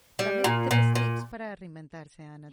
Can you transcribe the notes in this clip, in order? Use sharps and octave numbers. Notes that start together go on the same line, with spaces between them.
G3
A#2
A#2
A#2